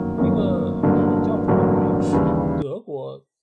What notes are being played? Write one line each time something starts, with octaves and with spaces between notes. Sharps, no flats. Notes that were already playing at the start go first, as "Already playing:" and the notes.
Already playing: G1 F#2 D#3 F#3 A#3
G1 F#2 D#3 F#3 A#3
A1 G2 D3 F#3 A#3
A1 G2 D3 F#3 A#3
D#2 C#3 E3 G3